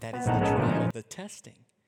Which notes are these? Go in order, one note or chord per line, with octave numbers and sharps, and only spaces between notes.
B3
A#1 A2 D#4 F#5 A5 A#5
G#3 B3 C#4 A4 A#4 D#5
A#2 D3 F3 A3
F3 C#4 D#4